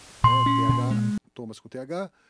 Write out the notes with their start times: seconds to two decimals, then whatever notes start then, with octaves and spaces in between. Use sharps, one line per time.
0.24 A#2 C6
0.46 C#4
0.69 A#2
0.91 G#3